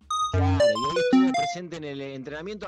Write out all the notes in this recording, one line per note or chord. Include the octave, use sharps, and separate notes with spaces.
D#6
F#2
D5
C6
B4
C4
F5